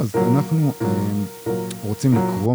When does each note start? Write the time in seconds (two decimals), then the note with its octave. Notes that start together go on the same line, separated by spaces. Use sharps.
0.14 A#2 F#3 A#4
0.80 A#2 F#3 A#4
1.46 A#2 F#3 A#4
2.12 A#2 F#3 A#4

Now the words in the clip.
אז אנחנו רוצים לקרוא